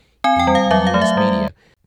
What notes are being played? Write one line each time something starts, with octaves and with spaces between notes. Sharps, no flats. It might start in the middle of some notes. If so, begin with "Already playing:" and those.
C4 G#5
G5
G3
F5
F#3 E5
F5
A3
E5
G3